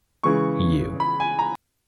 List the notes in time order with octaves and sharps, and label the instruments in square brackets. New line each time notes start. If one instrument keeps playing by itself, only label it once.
[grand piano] C#3 E3 G#3 C#6
B5
G#5
A#5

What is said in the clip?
U.